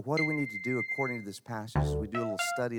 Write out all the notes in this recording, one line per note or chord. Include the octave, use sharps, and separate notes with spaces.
C7
D2
E5
F5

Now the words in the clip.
what do we need to do according to this passage? As we do a little study